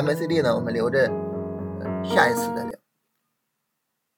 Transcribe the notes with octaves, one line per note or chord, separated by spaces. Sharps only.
E3 B4
F#2
F#2
G#3
F#2 G#4
F#2
F#2
F#2
A#3 A#4
A#3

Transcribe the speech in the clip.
MACD 呢，我们留着 呃下一次再聊。